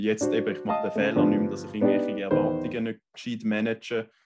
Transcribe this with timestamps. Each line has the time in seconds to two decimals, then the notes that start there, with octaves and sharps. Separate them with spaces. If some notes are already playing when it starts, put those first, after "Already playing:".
0.21 D4 F#4 C5
0.69 D#5 F5 A5 D#6
0.96 C#3 A3
1.16 G2 D3 F3 B3 D4
1.81 B3 D4 D#4 G4 D5
2.31 E2 D#3 D#4 B4 C5